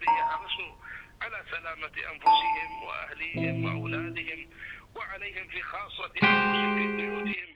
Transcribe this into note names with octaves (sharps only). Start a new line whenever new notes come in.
A#5
A5
A#2 E3 C4 E4
G#3 F#4 G4 C5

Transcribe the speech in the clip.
يحرسوا على سلامة أنفسهم وأهليهم وأولادهم وعليهم في خاصة أنفسهم في بيوتهم